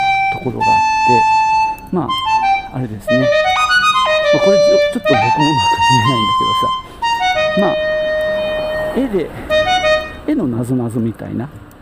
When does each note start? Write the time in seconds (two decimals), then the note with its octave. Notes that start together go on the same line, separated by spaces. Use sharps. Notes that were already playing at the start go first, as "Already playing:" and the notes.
Already playing: G5
0.60 A5
2.08 C6
2.25 A5
2.42 G5
3.07 D#5
3.20 D5
3.32 D#5
3.44 F#5
3.56 D#6
3.69 F#6
3.82 D#6
3.94 C6
4.06 D#5
4.23 D5
4.38 D5
5.05 D#5
5.14 G5
5.22 A5
5.38 A#5
5.55 A#5
5.79 A#5
6.04 C6
7.02 A#5
7.20 F#5
7.35 D#5
7.52 D#5
9.49 D#5
9.65 F#5
9.82 D#5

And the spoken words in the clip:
ところがあってまああれですね、まあ、これちょっと僕もうまく言えないんだけどさ。まあ絵で絵のなぞなぞみたいな